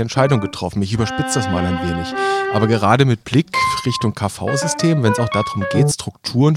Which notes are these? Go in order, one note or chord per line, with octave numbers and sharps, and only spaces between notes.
D4
C4
G4
C6
C#5
D4
D#5
B4
D#5
C#6
C#5
D3